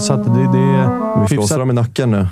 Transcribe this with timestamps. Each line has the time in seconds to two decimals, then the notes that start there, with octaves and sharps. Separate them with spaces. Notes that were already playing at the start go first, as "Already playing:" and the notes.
Already playing: G#3
0.23 F#3
0.84 B3
0.99 A3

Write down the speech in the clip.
Så det, det är Vi flåsar dem i nacken nu.